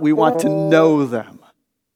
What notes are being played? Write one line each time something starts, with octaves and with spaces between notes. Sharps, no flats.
A3
B3
E3
G3